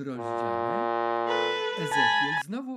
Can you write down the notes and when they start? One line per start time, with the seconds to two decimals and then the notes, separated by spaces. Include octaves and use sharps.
0.16 A#2
1.26 A4 B4
1.91 G#5 A5 B5